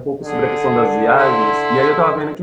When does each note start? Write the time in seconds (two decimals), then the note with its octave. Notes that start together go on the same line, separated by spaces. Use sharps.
0.23 D3 G#4
1.18 E4 C6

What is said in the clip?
pouco sobre a questão das viagens, e aí eu estava vendo que